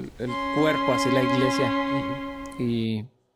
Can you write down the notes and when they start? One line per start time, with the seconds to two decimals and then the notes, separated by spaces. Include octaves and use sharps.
0.26 C#4 C6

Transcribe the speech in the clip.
cuerpo, así la iglesia. Y